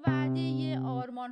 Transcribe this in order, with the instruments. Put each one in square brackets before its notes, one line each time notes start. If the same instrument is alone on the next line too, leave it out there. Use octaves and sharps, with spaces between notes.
[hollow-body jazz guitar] C3